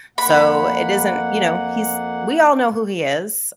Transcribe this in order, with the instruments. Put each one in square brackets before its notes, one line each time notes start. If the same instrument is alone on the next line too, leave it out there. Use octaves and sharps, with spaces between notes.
[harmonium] F2 A#3 F#5 [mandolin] B5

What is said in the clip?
So it isn't, you know, he's we all know who he is.